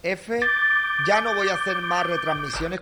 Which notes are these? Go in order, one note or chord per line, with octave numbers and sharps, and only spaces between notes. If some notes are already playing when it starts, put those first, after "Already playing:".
D6 G6 A6